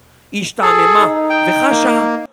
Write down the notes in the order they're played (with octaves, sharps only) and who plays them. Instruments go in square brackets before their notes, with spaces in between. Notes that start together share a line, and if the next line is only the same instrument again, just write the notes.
[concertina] G#4 A4
[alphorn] D#4
[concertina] G5
A#3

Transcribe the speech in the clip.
היא השתעממה וחשה